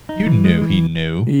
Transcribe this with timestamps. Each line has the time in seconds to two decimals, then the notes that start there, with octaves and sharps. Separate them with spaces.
0.09 D#4
0.27 E3
0.44 G#3
0.61 E3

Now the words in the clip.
you knew he knew